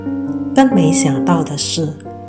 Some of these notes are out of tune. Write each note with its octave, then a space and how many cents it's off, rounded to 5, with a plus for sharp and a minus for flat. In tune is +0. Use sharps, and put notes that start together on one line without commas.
C#4 -10
C#4 -45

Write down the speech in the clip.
更没想到的是，